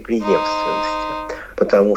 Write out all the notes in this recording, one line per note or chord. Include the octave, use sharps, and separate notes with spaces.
D#4 C5